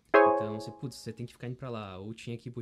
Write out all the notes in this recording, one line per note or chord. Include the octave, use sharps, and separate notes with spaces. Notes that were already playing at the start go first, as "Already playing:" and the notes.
E4 G#4 C5 C#5 G#5